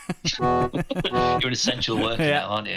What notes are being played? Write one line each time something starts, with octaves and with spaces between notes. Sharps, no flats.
E2 B2 B3 F#4
E2 B2 B3 F#4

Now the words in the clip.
You're an essential worker yeah, now, aren't you?